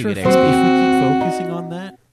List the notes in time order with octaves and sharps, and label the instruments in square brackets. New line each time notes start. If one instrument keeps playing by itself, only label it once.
[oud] D#2 C4 C5 [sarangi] F#4
[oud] D#4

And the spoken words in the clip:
sure you get if XP. we, if we keep focusing on that,